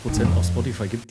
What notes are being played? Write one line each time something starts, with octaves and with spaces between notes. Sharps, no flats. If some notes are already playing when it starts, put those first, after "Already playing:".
D#3
G#2
F2